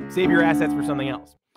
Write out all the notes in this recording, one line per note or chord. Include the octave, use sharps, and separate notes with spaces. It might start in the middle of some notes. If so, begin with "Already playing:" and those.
Already playing: C#2 C#3
D2 D3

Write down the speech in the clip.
Save your assets for something else.